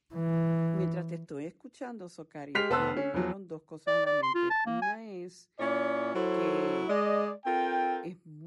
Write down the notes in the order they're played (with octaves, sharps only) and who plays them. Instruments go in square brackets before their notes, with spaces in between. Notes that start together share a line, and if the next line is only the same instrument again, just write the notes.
[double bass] E3
[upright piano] G#3 G4 F6 B6 C7 F7
F1 B3 A5 C6 E6 F#6
C#4
E2 F3 F#3
[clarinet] D5
D5
C6
F4
A5
A#3
G#5
[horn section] A#2 C#4 E4 C#5 D5
F#3 E4 A4 C5 C#5
G#3 D5 D#5
C4 F4 A4 A#4 G5